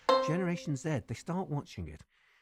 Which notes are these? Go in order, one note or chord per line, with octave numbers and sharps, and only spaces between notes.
C4 C5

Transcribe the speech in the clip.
Generation Z, they start watching it